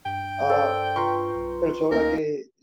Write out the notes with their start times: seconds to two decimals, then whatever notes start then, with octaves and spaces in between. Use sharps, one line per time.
0.05 G2 G5
0.50 A4 C5 D5 E6
0.96 F4 B4 A#5 C6 C#6
1.35 B1
1.91 D2 A#3 C#4 D#4 A#4